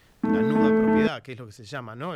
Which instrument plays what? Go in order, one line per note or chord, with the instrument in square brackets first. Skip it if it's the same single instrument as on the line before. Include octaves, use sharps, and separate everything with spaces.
[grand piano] A3
A3
A3